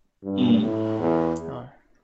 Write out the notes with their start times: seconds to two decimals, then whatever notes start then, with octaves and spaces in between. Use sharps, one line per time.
0.23 G2
0.61 A2
0.99 E2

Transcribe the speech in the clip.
嗯，啊，